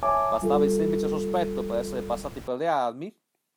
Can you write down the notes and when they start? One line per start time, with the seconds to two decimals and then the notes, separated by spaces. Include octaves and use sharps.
0.03 C#5 E5 G#5 A5 D6
0.42 G3 F4 A4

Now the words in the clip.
bastava il semplice sospetto per essere passati per le armi,